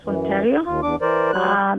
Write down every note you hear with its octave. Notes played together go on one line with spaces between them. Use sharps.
F#2 E3
D#2 F4
E2 D4 D6
E3 A#4 C5 D5
F#3 G3 F#6